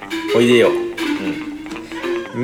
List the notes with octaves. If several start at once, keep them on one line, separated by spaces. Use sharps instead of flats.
E4
G#4
F#4
F#4
F4
E4
D4
D#4
D4
D#4
D4
D#4
E4
E4
F4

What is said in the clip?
おいでよ。うん。